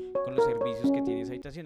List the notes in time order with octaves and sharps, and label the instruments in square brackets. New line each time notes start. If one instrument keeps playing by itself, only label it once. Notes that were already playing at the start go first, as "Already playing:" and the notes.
Already playing: [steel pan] F#4
C#5
A#4
C#5
C#4
F#4